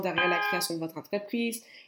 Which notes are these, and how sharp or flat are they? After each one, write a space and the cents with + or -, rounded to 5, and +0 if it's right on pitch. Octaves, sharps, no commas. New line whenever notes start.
G#4 +0 G5 +40 C6 -20